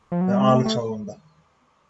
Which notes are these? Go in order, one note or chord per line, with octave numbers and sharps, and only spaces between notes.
F3
F#3
G3
G#3
A3
A3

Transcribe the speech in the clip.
E, ağırlık salonunda.